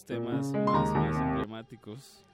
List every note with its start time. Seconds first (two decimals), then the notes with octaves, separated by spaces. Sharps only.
0.11 A#2
0.32 C#3
0.54 G#3
0.67 C6
0.74 D#2 A#5
0.95 D#2
1.15 C3